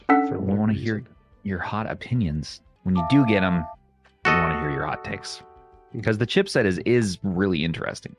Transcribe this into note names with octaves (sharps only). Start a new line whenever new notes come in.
C#4 D4 A4 F#5 E6 B6
E5 F5 A5 D6
F#4 A4 D#5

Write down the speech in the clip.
for We want to hear your hot opinions. When you do get them, we want to hear your hot takes because the chipset is is really interesting.